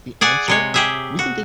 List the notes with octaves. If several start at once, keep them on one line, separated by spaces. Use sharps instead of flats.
G#4 D5 F#5 G#5
C3 G#3 C#5
G4 G#4 E5
F#4